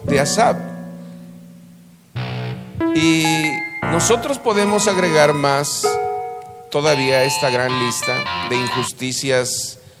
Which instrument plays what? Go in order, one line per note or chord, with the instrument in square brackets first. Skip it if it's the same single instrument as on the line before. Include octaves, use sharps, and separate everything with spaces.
[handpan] F3 A#3 B3 C#5 D5
[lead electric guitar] B1
[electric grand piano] E4
G#5
C7
A#1
F5
[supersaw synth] G#3 A#3 A#4 [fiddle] B5 D#6
[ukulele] G#4 A#4 F#5
[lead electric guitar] F#5 A5
D3
D5
F2
G3
D2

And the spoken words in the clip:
de Asab. Y nosotros podemos agregar más todavía a esta gran lista de injusticias,